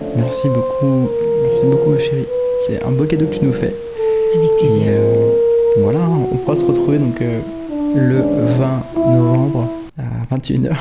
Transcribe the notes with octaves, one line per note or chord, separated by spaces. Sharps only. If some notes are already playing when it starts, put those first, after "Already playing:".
Already playing: D3 F3 A3 C#4
C5
A#4
E2 C#3 F3
B4
A#4
G2 D3 F3
A4
A#2 F3 G#3 C4 A#4
F#4
C3 E3 G#3 F4
E4
D4
G#2 E3 G#3 C#4 D4
E4
E4
E4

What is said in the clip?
Merci beaucoup, merci beaucoup ma chérie. C'est un beau cadeau que tu nous fais. Avec plaisir. Et euh, voilà, hein, on pourra se retrouver donc euh, le 20 novembre à 21h.